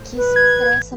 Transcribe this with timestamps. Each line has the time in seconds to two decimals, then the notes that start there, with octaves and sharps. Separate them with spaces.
0.16 B4
0.36 G#6